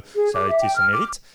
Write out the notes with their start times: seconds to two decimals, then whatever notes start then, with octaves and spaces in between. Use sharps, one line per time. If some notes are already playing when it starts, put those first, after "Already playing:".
0.15 G#4
0.34 D6
0.49 E5
0.61 G5
0.76 F6
0.93 D6